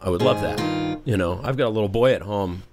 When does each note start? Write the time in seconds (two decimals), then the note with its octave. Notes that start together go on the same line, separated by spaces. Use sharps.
0.19 G#2 D#3 G#4
0.57 G2 D#3 F4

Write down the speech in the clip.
I would love that. You know, I've got a little boy at home.